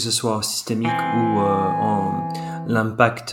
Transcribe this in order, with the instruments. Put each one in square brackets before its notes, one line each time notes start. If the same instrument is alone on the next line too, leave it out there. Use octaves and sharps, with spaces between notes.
[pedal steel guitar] E3 C4 [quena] G#5